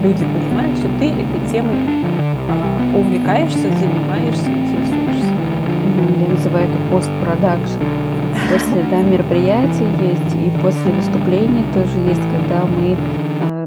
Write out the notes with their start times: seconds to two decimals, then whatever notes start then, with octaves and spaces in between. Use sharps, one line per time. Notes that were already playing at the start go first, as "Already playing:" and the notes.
Already playing: A1 G3
0.21 D3
0.51 C2 B3
0.82 C2
1.12 D2
1.42 D2
1.72 G1 C4
1.88 D4
2.03 D3 F3
2.19 D3
2.33 C2
2.49 E3
2.63 C2 G3
2.79 B3
2.94 A1
3.25 D3
3.55 A1 D4
3.71 F3
3.85 D3 E3
4.16 A1 E3
4.46 A1 C4
4.77 D2 C4
4.92 D4
5.07 D2 C4
5.23 G3
5.37 E1 E3
5.67 D3 F3
5.98 A1 E3
6.29 A1 D3
6.59 G1 D3
6.90 D3
7.20 B1
7.50 B1
7.80 B1 D3
8.11 B1
8.42 D2
8.72 D2
9.03 E1
9.33 C3
9.63 E1 E3
9.94 D3
10.24 A1
10.55 D3
10.85 A1 G3
11.15 D3
11.46 C2
11.76 C2
12.06 A1 E3
12.37 D3
12.68 E1
12.98 D3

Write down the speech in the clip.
люди понимают, что ты этой темой увлекаешься, занимаешься, интересуешься. Я называю это постпродакшн. Да. После да, мероприятия есть, и после выступлений тоже есть, когда мы э,